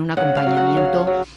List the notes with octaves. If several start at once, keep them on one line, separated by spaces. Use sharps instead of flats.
C#3 F#5
F5
F#3
F#5
C#3 F5
F#3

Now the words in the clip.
un acompañamiento